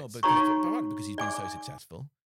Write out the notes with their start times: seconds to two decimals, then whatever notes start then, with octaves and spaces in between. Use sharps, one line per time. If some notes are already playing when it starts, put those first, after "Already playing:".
0.23 D#4 F#4 C#5 A#5 C#6
1.18 D5 G#5 D6